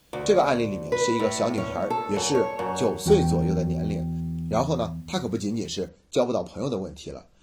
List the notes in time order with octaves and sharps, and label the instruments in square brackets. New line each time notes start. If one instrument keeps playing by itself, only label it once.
[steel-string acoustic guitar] D2
B4
A2
C#4
A4
F#2
C#5
F#2
[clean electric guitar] E2 F#4 G5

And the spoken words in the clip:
这个案例里面是一个小女孩，也是九岁左右的年龄。然后呢，她可不仅仅是交不到朋友的问题了，